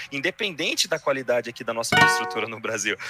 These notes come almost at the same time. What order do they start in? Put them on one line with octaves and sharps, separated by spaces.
F#5 A#4 F#4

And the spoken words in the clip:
Independente da qualidade aqui da nossa infraestrutura no Brasil.